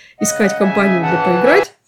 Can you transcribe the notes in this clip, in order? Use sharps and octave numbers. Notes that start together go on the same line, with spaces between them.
C#3 D#5 F#5
C#3 E5 G#5
E3 F#5 A5
E5 G#5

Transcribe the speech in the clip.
искать компанию для поиграть.